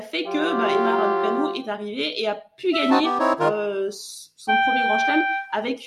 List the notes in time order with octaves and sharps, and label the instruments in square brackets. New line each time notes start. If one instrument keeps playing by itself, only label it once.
[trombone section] F#3 F4 G4
[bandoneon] E5
C4 D#4 F#4 A5
B3 G4
C4 D#4 E4 C#5
D#3 F4 A#4
[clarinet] G5